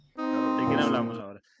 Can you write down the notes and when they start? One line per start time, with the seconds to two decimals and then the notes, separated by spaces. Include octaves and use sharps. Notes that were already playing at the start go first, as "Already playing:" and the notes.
0.18 C4 D#4
0.67 A#2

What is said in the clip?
claro, ¿De no quién son- hablamos ahora?